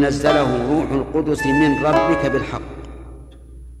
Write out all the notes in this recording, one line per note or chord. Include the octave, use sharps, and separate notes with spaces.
G4 E5
A5
E4 G#4 C#5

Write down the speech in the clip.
نزله روح القدس من ربك بالحق.